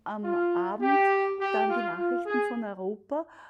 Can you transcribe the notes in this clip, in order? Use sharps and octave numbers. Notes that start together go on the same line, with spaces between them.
F4
G4
G4
F4
F4
G#4